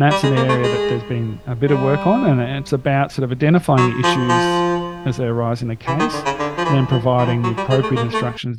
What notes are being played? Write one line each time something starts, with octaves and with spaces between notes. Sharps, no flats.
G3
G#3
A#3
A3
G#3
G3
F#3
F3
F3
E3
D#3
D3
C#3
D3
F3
E3
F3
E3
F3
F#3
G3
G#3
A3
A#3
A3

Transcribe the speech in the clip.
that's an area that there's been a bit of work on and it's about sort of identifying the issues as they arise in a case and then providing the appropriate instructions